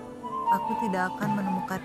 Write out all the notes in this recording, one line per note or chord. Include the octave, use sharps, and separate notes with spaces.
B5
C6
A#5
A5
A5
G#5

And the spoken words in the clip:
aku tidak akan menemukan